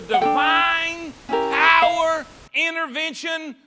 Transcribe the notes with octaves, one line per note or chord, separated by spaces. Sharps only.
F#5
D4 F#4 A4 G5
C#4 E4 G4 A#4
F5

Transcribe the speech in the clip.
divine power intervention